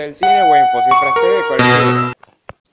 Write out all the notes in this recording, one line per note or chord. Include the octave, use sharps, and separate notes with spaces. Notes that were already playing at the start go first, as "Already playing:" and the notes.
F#5
C#6
A#4
B2
E6